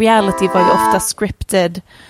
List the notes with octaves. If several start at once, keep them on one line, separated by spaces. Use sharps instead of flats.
C4 E4 G4
A3 E4 A4 B5